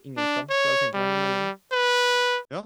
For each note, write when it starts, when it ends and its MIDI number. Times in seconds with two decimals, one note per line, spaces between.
0.17 0.40 62
0.49 0.89 73
0.94 1.50 55
1.72 2.39 71